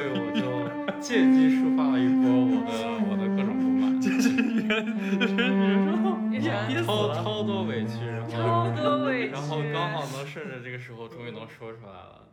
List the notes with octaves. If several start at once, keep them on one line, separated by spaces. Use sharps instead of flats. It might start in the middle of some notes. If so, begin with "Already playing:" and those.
Already playing: D4
C4
C4
A#3
G3
C4
C4
A3
G3
G3
A3
A#2
A2
A#2
A#2
C3
D3